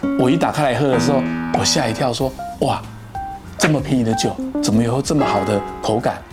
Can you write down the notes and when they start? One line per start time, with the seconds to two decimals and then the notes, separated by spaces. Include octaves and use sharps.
0.03 C#4
0.93 E2
2.39 F5
2.54 F2
2.67 A2
3.15 G5
3.45 F2
3.59 D#5
3.79 D3
3.98 A#3
4.13 G5
4.38 C4
4.55 D4
4.75 B3
5.19 F#2 G#4 E5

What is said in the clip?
我一打开来喝的时候，我吓一跳，说：“哇，这么便宜的酒，怎么有这么好的口感？